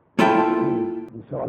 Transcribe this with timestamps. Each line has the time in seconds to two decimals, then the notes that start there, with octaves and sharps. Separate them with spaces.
0.19 A#3 E4 F4 A4 E5 G5